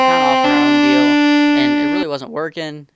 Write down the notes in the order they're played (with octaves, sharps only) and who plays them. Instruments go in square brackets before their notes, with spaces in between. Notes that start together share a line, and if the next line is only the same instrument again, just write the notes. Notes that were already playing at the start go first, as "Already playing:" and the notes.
Already playing: [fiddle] C4
D4